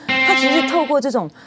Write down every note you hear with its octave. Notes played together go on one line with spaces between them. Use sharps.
C4